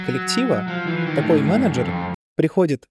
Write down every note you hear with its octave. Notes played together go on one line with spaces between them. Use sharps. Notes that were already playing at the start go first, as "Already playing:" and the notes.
Already playing: F#3
F3
E3
D#3
A2
G#2
G2
F#2
F2
F2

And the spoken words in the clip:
коллектива, такой менеджер приходит